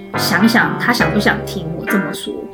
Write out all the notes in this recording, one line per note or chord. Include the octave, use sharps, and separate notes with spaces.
G#2 D3 G3 B3 F4
C3 G3 D4 F4 D5
D3 F3 F#3
C#2 C#3 D#4 E4 B4 G#5
G3 A#3 D4 D#4 F4 G4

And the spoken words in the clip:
想想他想不想听我这么说，